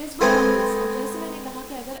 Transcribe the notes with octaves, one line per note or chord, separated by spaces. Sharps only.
G#3 A3 B3 C4 G#4